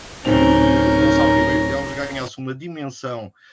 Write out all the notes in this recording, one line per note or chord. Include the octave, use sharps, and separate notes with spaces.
D1 C4 C#4 D#4 A#4 F7